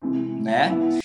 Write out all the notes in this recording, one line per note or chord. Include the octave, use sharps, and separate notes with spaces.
C3 E3 G#3
E3 B3 E4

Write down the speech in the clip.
né?